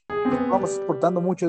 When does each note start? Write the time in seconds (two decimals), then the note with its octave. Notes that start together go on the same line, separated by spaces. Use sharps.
0.10 G#4
0.25 C4
0.31 B3
0.53 G3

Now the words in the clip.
y nos vamos exportando mucho.